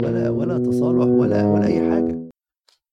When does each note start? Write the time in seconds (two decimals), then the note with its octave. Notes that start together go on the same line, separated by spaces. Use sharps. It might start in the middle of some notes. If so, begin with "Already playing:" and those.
Already playing: A#2
0.41 B2
1.24 G#2
1.65 E2